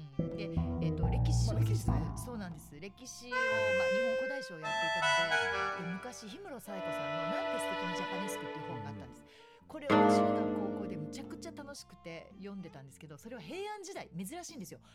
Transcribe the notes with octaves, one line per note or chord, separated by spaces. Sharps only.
E3
E2
D#3
A#1
A2
A1
C5
E5 A5
E5 F#5 B5
A#4 F#5 G#5
G3
D4 B4 E5
A4
G#2 A#3 D4